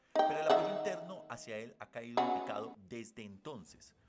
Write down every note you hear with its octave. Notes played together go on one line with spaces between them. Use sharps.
D#4 G5
D#3 E5 F#5
B3 C#4 F#4